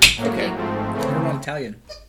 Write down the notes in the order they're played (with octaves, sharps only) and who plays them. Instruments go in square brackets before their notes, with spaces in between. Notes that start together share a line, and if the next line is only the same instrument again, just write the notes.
[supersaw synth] A2 F#3 A#3
G#2 F3 A3 C4
C#3 E3 A3 C4